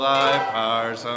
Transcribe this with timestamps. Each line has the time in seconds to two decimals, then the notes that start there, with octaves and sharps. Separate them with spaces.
0.15 C5
0.21 A4
0.27 B4
0.33 G4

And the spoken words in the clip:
thy powers